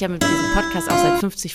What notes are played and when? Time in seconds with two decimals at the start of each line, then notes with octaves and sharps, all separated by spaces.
0.21 E4
0.90 F4